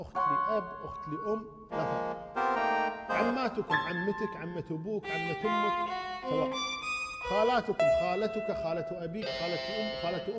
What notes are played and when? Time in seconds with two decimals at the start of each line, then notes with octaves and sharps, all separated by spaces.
0.15 C#5 F#5 C6
1.71 F3 G#3 A#3
2.36 B3 C4 F4 G4 A#4 C5
2.55 A3 A#3 D#4 G5 A#5
3.09 F#2 G#3 A#3 G#4 C5 G6
3.70 A5 C6 G#6 A6
5.03 G4
5.43 F4
5.87 F#4
6.25 C4
6.53 D6
6.83 D#6
7.23 B4
7.80 E5
9.23 C5 E5